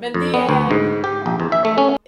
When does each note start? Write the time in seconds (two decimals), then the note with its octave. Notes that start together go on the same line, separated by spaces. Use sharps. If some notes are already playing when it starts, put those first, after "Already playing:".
0.14 F2
0.34 B3
0.49 D2
0.71 G#2
1.04 G4
1.26 A#1
1.40 E2
1.52 E5
1.65 A3
1.78 C#4